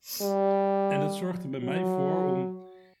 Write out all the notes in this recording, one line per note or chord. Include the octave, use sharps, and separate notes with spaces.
G3
F#3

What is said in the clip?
En dat zorgt er bij mij voor om...